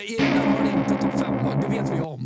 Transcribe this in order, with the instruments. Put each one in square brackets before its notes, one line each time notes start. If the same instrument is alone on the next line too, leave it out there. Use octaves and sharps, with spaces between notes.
[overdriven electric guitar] C2 C#3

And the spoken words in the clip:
I England har han inte topp fem-lag. Det vet vi om.